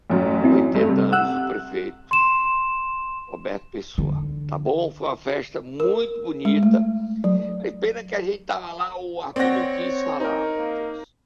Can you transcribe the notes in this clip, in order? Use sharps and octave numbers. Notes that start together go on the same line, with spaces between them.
A1 F#2 F#3
C4 E4
G2 G3 A3
C3
F#5 E6 F#6
C6 E7
D3
A#4
G#3
A3
F#3
C4 C#5 D5 F#5 A#6
D#4 A#4
A#3